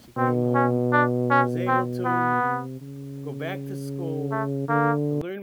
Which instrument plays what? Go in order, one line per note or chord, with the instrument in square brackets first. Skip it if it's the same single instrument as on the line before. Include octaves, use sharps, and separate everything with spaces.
[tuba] B2 [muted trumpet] C4
[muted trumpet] C#4
D4
C#4
C4
B3
[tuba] C3
C#3
[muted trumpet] A3
[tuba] D3 [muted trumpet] A#3